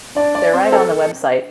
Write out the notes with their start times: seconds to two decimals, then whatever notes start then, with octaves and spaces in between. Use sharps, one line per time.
0.16 D4 D5
0.35 D5
0.53 C4 C5
0.72 A4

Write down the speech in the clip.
they're right on the website.